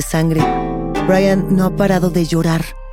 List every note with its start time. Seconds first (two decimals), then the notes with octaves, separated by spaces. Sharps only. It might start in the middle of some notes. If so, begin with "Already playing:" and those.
0.39 B2 E3 A3 C4 F#4 G4
0.95 D#3 G#3 D4 G4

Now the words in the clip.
sangre. Brian no ha parado de llorar.